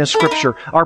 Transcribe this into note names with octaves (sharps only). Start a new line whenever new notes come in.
A4
E4
A#4
D#4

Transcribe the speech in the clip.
is Scripture. Our